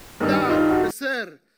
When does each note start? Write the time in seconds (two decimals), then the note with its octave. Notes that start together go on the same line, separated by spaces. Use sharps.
0.20 G2 D#3 G3
0.49 D#4 F4
0.71 F#4